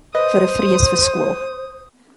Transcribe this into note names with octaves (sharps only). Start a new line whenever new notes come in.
B4 C5 D#5 D#6